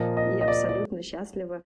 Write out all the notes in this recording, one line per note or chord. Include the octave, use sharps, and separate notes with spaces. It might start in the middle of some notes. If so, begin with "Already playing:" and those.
Already playing: A#2 F3 A#3 D#5
D#5
D#5
D5
D5